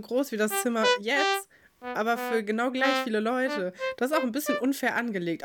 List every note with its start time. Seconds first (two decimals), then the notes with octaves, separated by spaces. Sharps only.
0.51 G4
0.83 B4
1.16 G4
1.83 B3
2.15 B3
2.81 C4
3.47 D4
3.80 C5
4.13 C5
4.47 D5